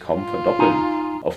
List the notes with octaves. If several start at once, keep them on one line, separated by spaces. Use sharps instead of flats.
F4
D#4 G#5 A#5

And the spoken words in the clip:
kaum verdoppeln auf